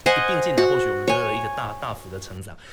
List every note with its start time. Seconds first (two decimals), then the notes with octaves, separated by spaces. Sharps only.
0.06 C5 D#5 F#5 G#5
0.58 F#4 F#5
1.08 C#5 G#5